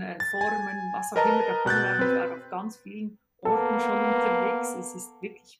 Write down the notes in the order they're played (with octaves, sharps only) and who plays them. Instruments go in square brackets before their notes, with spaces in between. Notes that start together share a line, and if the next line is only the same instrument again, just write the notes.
[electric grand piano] A6
G#5
A#4 B4 D#5 A5 A#5
B2 F#6 G6 A6
C4 B4
[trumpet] A#3 [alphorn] B3 [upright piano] A4